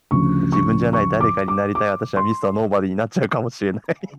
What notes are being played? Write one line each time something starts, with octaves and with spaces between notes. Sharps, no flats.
D2 C#3 F3 C#6
C#6
C#6
D6
D6
D6
C6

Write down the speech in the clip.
自分じゃない誰かになりたい私はミスターノーバディになっちゃうかもしれない。